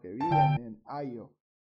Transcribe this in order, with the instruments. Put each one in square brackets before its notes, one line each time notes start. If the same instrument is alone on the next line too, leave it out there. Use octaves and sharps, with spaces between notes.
[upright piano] A5
[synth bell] D3 [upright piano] G5